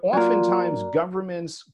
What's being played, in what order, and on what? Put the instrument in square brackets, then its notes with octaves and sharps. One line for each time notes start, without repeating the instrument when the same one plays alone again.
[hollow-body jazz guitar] F#3 A#3 [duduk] F4 [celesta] D5 A#5